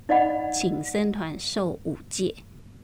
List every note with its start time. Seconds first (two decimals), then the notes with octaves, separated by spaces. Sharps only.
0.09 D#4 D5 D#5 F#5 B5